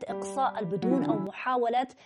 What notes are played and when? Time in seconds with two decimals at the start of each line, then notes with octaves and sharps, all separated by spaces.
0.09 G3 G4
0.82 F#3 F#4
0.90 E3 E4
1.00 D3 D4
1.09 E3 E4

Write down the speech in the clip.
إقصاء البدون أو محاولة